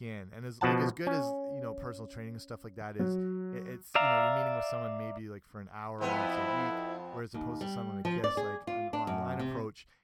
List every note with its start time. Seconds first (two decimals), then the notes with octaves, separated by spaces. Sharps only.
0.61 B2 F3 F#5 A5
1.07 C#4
2.99 F#3
3.95 D5 E5 F5 A#5
6.01 F2 B3 C4 E4
7.34 D#2
7.61 G3
8.05 F3
8.24 D5
8.37 G#4
8.67 F4
8.93 D4
9.07 F#2
9.39 C3